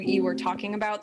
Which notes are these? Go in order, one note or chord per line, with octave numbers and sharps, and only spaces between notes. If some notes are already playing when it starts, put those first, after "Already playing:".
A3 C4 F#4 G4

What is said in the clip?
you were talking about.